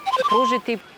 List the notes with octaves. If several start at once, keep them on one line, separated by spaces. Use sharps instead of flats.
G5
C6
C5
D6
C6